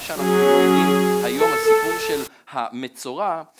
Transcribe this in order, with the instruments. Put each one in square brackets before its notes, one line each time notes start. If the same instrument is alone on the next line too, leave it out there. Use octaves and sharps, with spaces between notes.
[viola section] F#3 C#4 G#4
A4
A4